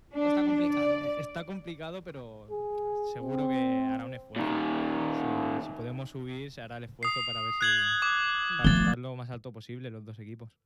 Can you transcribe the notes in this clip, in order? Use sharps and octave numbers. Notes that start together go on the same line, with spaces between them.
D4
D5
G#4
C4
A#2 D#3
D#6 C7
F#6 G#6 F#7
D6
F3 A3 A6 G7